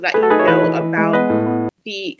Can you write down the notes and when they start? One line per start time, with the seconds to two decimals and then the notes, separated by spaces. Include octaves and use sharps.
0.14 A3 G#4 B4
0.23 F#4 A4
0.30 D#4 G#4 B4
0.39 C#5 E5
0.48 E3 B4 D#5
0.64 E3
0.80 E3
0.97 G#3
1.13 B3 B4 D#5
1.30 A2
1.46 B3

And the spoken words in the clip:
that you know about the